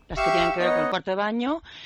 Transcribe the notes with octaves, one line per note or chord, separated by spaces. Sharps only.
G4 E5 F5 C#6 E6
B3 D#4 C#5 D#5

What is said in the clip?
Las que tienen que ver con el cuarto de baño